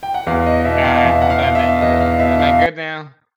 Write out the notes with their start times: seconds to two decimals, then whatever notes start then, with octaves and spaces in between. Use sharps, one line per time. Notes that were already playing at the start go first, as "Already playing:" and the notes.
0.03 G5
0.14 F#5
0.27 E2 F5
0.46 D#5
0.65 B2 E5
0.84 F5
1.04 E2 E5
1.22 F#5
1.30 F5
1.43 B2
1.55 E5
1.81 E2 D#5
2.00 F5
2.20 B2 E5
2.39 F5